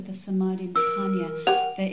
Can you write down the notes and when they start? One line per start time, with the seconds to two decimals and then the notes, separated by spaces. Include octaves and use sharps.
0.76 A#4 E6
1.47 G4 C#5 F#5 F7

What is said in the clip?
the samadhi, and the panya. There